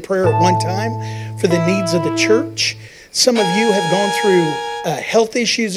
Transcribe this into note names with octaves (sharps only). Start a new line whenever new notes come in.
A2 A5
E4
A#4 G#5